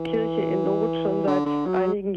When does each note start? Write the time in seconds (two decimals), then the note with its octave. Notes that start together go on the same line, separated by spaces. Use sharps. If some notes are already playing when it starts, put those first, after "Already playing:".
Already playing: E3
1.27 D3
1.46 D3
1.66 F#3